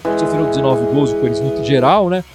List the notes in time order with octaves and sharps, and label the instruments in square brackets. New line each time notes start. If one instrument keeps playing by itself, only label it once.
[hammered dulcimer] E3 G#3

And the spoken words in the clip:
sofreu 19 gols o Corinthians no geral, né?